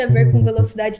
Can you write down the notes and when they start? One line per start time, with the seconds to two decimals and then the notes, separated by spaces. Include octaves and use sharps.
0.09 B2
0.17 C3
0.25 B2
0.33 A#2
0.41 A2
0.58 G#2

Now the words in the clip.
a ver com velocidade